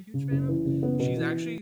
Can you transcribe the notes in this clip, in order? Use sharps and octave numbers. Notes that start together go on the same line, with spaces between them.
C#3
F#1
E3
F#1
B3
B2
E3